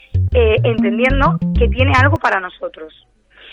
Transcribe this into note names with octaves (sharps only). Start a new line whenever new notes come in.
F#2
D#2
A#2
A#3
F#1
E3
F3
C2
F#2
G2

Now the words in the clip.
eh, entendiendo que tiene algo para nosotros.